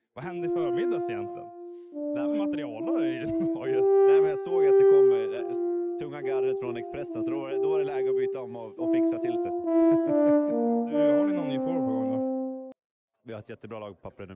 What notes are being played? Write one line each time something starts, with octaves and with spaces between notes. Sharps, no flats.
F4
D4
E4
E4
G4
G4
F4
G4
F4
E4
G4
G4
E4
F4
E4
D4
A#3
D4
C4